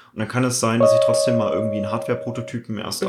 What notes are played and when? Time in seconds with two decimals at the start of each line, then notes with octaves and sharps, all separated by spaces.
0.81 C#5 D#5